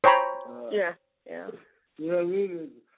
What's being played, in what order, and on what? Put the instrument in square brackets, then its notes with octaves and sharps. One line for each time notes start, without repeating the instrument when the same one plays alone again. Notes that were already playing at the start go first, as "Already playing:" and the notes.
[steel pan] C5 C#5 G5 A#5 B5